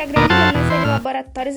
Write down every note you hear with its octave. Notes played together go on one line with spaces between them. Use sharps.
D2 A#2 B3 A#4 D5 D#5
F#2 A4 C5 F5 F#5 A5
E2 B2
E3 C5
A2 F6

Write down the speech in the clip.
a grande ganância de laboratórios